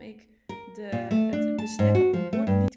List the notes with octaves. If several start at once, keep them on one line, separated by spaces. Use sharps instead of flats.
A#4
A#2
A3
D4
A5
G#2
F#4
F3
A3
G2